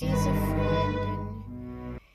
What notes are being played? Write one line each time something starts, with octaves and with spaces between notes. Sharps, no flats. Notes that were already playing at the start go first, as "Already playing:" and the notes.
Already playing: G1 G2 D#3
B4
B4
B1 B2